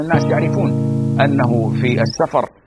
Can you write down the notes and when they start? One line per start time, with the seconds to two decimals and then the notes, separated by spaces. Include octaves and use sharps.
0.13 A2 C#3 A#4 D#5